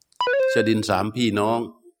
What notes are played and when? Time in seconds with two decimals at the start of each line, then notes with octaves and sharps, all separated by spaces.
0.21 B5
0.27 B4
0.33 C#5
0.40 C5